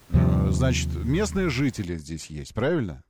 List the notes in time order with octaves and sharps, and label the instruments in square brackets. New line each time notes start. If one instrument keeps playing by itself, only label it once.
[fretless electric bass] D#2 C3 F3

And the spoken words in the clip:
Э, значит, местные жители здесь есть, правильно?